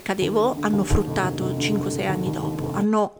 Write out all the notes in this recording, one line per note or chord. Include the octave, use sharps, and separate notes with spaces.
D#2
D3
D3
D#2
D#2
F1
D#2
F1
D3
D3
F1
D#2
D#2
D#2
F1